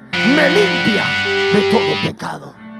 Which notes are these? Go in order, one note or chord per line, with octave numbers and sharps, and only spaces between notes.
G2 F3 G3 F#5
G4